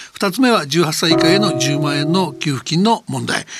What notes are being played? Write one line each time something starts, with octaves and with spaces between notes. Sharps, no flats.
C#3 E4 F#4 D#5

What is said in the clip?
2つ目は18歳以下への10万円の給付金の問題。